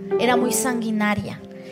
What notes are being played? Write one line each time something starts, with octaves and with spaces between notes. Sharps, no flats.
G4
A4
C#4
G4
A3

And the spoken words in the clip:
era muy sanguinaria,